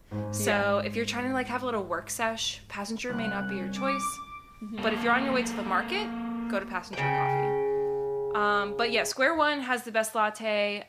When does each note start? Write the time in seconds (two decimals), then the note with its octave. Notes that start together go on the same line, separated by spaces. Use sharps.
0.11 G#2 C#4 C5
3.09 C2 F#6
3.47 C#4
3.78 D6
4.78 A#3 A4
6.93 C#3 G5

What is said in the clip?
So if you're trying to like have a little work sesh, Passenger may not be your choice. But if you're on your way to the market, go to Passenger Coffee. Um, but yeah, Square One has the best latte.